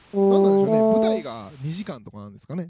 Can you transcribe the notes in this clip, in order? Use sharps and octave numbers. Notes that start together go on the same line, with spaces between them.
G3
A3